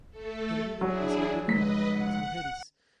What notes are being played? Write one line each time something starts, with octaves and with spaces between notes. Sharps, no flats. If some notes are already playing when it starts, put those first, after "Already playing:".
A3 A4
F#3 D4 E4 G#4
F1 G#2 B4 D#5 B6
F#5